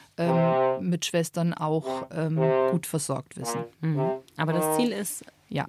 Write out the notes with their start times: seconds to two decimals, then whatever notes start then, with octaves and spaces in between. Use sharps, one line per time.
0.25 C3
1.83 C3
2.37 C3
3.43 A#2
3.95 C3
4.48 D#3